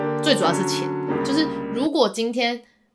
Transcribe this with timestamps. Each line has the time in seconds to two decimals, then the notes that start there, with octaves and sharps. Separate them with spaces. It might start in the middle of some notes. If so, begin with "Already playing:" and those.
Already playing: D3 A#3 D4 G4
0.42 D3 F#3 C#4
1.08 C#2 C#3 G3 A#3 D4